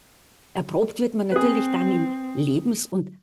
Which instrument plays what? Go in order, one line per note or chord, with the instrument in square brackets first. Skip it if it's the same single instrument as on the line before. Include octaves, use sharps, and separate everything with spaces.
[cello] C4 [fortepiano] G#4 B4